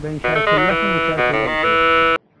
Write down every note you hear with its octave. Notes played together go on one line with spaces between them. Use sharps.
B2
A3
G#3
F#3
E3
B2
A2
D#3
E3